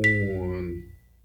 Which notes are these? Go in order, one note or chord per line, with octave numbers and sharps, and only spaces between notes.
B6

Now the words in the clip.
on